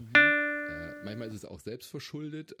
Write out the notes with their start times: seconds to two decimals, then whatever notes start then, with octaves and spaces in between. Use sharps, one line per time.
0.15 D4